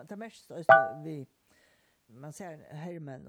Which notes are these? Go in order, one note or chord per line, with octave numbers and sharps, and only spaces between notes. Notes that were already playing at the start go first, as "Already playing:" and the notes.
E5 G5 D6 F#6